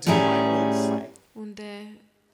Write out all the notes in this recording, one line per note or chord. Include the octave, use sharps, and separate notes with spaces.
A2 G3 C#4 G#4 E5 A#5